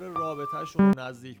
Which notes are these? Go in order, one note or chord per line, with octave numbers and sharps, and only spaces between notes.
D6
G3